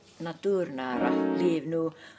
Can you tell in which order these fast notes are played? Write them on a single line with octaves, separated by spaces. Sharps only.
A#3 C#4 D#4 F#3 A3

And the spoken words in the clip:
naturnära liv nu